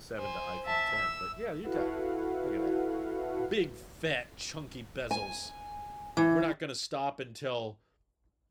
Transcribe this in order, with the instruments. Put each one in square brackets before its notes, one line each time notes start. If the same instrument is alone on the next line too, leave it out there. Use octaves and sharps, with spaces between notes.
[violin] C5 G#5
E5 A5
E6
[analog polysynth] E4 F#4 A4 B4 F5 F#5
[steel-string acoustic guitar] G#5
E3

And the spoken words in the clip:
7 to iPhone 10, but yeah, you got look at that. Big fat chunky bezels. We're not going to stop until